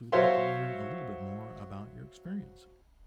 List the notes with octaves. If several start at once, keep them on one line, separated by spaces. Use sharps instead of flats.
F#3 C5 C#5 E5 F5 C6